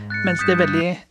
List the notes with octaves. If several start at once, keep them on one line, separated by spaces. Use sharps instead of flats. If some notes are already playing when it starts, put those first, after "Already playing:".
Already playing: G#2
F#6 A6 C#7
G2 D#6 G6 B6 E7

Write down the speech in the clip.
Mens det er veldig,